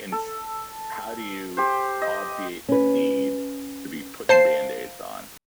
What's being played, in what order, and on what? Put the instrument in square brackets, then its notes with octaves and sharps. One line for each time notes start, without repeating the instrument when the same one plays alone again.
[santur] A4
G4 C5
D#5
[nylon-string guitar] C#4 B4
[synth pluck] C5 A5 C7 [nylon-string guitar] F5